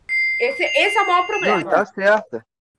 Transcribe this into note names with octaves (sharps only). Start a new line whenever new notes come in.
C7
F7
E7